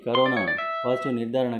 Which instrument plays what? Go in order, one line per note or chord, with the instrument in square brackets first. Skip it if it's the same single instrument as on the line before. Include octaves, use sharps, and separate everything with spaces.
[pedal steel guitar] C6
D5
C#5
D5
E5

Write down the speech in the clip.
కరోనా పాజిటివ్ నిర్ధారణ